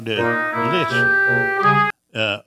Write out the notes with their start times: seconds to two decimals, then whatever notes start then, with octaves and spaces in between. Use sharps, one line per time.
0.17 A#2 A#3 D#4
0.53 A#2 A#3 E4
0.90 C#2 B2 A#3 G4
1.27 C#2 B2 A#3
1.58 G4
1.63 C#3 G3 G#4